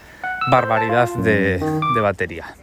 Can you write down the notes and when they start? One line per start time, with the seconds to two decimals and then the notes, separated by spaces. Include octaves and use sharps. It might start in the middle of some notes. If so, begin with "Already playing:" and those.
0.24 F#5
0.41 E6
0.58 C5
0.77 A5
0.89 F4
1.18 F#2
1.61 D#3
1.82 D6